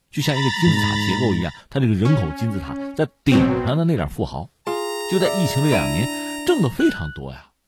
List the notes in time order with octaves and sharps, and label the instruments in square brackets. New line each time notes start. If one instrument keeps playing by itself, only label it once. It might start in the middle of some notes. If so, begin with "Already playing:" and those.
[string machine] A#5 B5 A6
[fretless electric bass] G#2
[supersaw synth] C#4
B2 F#3 C4
[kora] F4 [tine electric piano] G#4 [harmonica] A#5
[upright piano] D5 E5
[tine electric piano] D4 [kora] E4 [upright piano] D7 D#7
[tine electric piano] F#6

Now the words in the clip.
就像一个金字塔结构一样，它这个人口金字塔在顶上的那点富豪，就在疫情这两年挣的非常多呀。